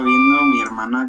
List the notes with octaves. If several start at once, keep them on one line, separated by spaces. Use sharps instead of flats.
D6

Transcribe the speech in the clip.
viendo mi hermana